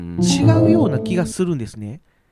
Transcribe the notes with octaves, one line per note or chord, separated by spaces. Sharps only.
F3
C#4
A2
G#2
A3